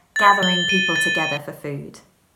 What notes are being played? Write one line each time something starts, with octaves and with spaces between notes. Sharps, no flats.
A6
G7
D#7
A6